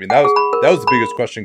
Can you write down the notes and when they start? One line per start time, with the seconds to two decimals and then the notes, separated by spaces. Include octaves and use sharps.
0.10 F#5
0.25 G#4
0.36 B5
0.53 A#4
0.87 B5